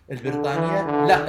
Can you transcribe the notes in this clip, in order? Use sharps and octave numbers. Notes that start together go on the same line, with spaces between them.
D3
E3
D3